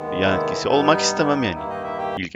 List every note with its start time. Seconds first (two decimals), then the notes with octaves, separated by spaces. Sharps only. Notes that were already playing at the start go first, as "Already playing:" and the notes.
Already playing: D#2 D#3 G#3 B3
0.25 E4
0.68 G2 G3 B3 D#4
1.55 G2 D#3 A#3 E4
1.69 D#4 D#5
1.84 E4 E5
1.99 G4 G5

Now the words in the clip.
yan etkisi olmak istemem yani ilk